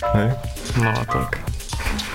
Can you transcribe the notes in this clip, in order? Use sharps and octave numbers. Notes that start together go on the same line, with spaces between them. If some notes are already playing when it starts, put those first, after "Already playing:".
D5 F5 B5 E6
F#6 G#6 A6 D7
F5 C6 D6 D#6 B6